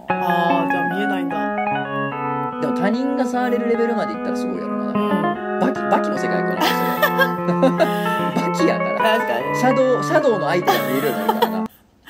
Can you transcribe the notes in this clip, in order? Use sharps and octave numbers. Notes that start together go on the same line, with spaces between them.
F#3 G#5
G#5
C#4 A5
G#5
C#4 F#5
G#3 G#5
F#5
G#5
C#3 F#5
C#5
B3 A4
B3
B3
G#3
G#3 G#4
B3
G#3
G#3
D4
F4
G#3 F#4
G#3 F4
F3 F#4
B3 A4
F3 A4
F3
G#3 G#4
A4
F3
A4
G#3 C#5
C#5
G#3 B4
A4
D3 B4
C#5
D3 D5
D5
D3 C#5
G#3 C#5
A3 F5
A3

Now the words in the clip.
ああじゃあ見えないんだ。でも他人が触れるレベルまでいったらすごいやろなだから、うん。バキバキの世界やからなそれ。バキやから。確かに。シャドウシャドウの相手が見えるようになるからな。